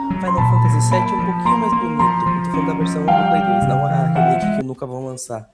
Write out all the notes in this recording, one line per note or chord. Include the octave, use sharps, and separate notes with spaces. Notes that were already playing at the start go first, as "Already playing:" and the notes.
Already playing: C#4 A#5
F#3
C6
A#2 A5 B5
F#3
A#3 A5 B5
F3
A#3 A#5 C6
A#3
F3 A#5 C6
F3
C#4
F3
G3 F5 G5
G3
C#3
E3
F3 E5 F#5
G#3